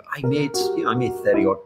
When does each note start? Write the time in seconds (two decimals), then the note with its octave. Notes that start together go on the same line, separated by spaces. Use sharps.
0.24 A#4
0.54 F#4
0.61 G4
0.98 F#4
1.34 E4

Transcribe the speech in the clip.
I made, you know, I made 30 odd